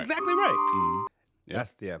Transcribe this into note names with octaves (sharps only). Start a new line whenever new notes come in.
D4 G4 C#6 D#6
C6 D6
A#5 C6
C6 D6